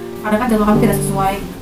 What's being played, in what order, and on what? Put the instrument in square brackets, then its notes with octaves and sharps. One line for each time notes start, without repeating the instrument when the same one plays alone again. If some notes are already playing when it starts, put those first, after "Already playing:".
Already playing: [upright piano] A#2 G4
D3 G3 G4